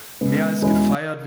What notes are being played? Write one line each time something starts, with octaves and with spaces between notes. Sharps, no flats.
C#3 G#3 B3
E2 B2 G#3 C#4 E4